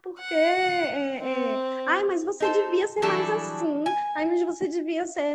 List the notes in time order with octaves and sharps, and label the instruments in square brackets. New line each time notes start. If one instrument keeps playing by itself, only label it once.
[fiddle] F#5
C4
[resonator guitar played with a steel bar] D#4 A4 C5
E3 F#3 G3 D4 G#4 A4
G#5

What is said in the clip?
porque. É, é... Ai, mas você devia ser mais assim. Ai, mas você devia ser,